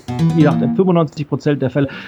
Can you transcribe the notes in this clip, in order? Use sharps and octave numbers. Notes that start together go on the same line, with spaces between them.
B2
E3
B3
C4
A#2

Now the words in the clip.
wie gesagt, in 95 Prozent der Fälle